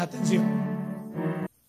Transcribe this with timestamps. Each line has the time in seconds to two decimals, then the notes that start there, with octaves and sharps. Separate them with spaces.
0.10 D3 F#3 G3 A3
1.13 D#3 E3 F#3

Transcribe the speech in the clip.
atención.